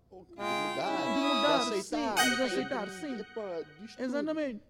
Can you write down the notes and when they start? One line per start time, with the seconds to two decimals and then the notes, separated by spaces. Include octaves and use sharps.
0.39 G#3 F4 G5
0.85 C#4 E4
1.22 D#6
2.17 F#5 D#6 F#6 G6 A#6 C#7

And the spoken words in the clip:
de mudar, De mudar, de aceitar, sim, de aceitar, sim. Epa. Exatamente.